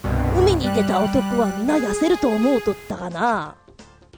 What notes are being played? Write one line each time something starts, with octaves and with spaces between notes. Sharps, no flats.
C2 G2 B2
G3 F#6
G#4